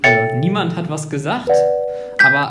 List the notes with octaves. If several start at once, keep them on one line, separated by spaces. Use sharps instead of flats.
A4 C#5 E5 G5 A6 C#7
B4 D5 F#5
G6 B6